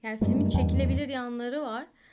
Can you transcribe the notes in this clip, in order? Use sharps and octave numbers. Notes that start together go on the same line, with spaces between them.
F#1 G2 A3
E2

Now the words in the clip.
Yani filmin çekilebilir yanları var.